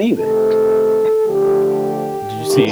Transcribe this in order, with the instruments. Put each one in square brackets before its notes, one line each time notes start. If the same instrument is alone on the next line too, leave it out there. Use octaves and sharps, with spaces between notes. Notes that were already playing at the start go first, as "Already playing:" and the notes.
[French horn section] C3 D#3 A3 C4 A4
D3 F3 A3 G4
D#3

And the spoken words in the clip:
either. Did you see?